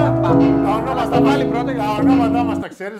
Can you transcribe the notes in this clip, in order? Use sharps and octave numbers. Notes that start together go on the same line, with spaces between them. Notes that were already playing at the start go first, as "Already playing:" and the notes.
Already playing: C#2 B2 E4
C#2 C#3 E3
C#2 C#3 E3 B3
F#2 E3 C#4
E4